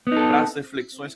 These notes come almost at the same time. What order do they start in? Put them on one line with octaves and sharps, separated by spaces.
B3 D#4 A4